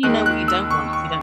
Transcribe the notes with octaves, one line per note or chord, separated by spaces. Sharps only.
D#2 D#3 G#3 F#6
F#6
E6
C#6
C#6